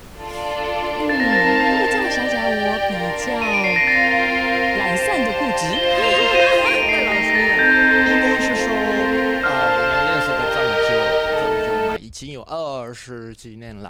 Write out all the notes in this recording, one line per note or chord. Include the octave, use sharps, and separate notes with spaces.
D4 F4 A4 D5
C4 D#4 A#4 F5 A5 A6
A#6
A6
G4 D5 G5
D4 F4 A#4 D5
D#7
D7
C7
A#6
C4 F4 A#4 F5 A6
D4 G4 C5 F5 A5
F4 C5 D#5 G7
F7
D#7
A3 D#4 G4 A#4 D7
C7
A#6
A#6
A6
C4 D#4 A4 C5 G6
A3 C4 F4 A#4
D4 A4 C5 F5 A5 F6
G4 A#4 D#5
A3 D#4 A4